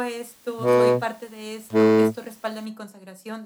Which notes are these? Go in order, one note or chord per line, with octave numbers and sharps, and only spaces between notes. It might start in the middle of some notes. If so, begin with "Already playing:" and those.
B2
A2